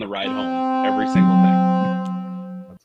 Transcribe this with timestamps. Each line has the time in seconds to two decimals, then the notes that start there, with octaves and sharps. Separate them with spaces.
0.24 C4
1.15 F#3